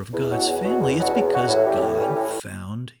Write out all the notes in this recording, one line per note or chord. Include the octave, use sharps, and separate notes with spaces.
E2
B2 F#3 C#4 F#4
E2
B2 F#3 C#4 F#4
E2
B2 F#3 C#4 F#4
E2
B2 F#3 C#4 F#4
A2
E3 G3 C#4 G4
A2
E3 G3 C#4 G4
A2